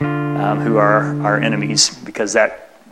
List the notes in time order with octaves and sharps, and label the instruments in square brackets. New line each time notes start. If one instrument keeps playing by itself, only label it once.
[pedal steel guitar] D3 F4